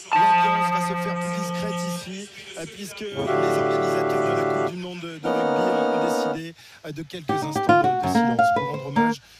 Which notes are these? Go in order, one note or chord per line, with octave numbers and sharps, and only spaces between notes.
F3 A5
F2 A2 C#3
A2 D3 F#4 G4 E5 F5
A#3 B3 C#4 D#4 F#5 F6
G4
D#4
G4
F4
F#4
F#2
A#3
F5
B4
C5
A#3